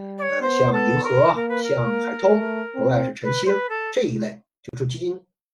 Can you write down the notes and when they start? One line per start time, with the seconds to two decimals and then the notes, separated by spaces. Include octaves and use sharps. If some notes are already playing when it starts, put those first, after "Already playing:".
Already playing: G3
0.17 D5
0.21 C#5
0.41 B3 C5
0.72 A4
1.03 A#4
1.34 A#3 A#4
1.48 B4
1.62 A#4
1.82 A#3
2.29 A3
2.75 C4
3.23 B4
3.45 C5
3.49 B4
3.69 A4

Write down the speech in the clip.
呃像银河、像海通国外是晨星这一类，就是基金